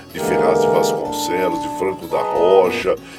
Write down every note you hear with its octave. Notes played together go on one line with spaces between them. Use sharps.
D3 E3 G#3 A#3 G4 A#4
D4
G#4 B4 D#5 A5 A#5
F#2 A#2 B3